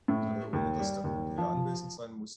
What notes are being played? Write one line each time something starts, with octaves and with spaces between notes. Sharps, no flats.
A2
D#2
G3
D#2
F3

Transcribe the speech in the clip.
äh, ohne dass der Kunde hier anwesend sein muss.